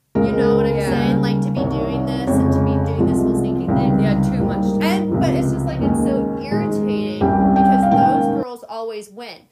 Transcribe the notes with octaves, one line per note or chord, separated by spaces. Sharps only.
C#2 C#3 G#3 A#4
D#2 C#3 G3
C2 C3 D#3 C#5
F2 C#3 G#3 C#5
C2 C3 F3 G#3
C#2 C3 D#3 G3
G#2 G3 A#3 D#4
C#2 C3 F3
D#2 D#3 G#3 C#4
G#2 D#3 G#3
C2 C3 G3 C#4 G5
G5
F5
G#2 D#3 A#3 C#4 G5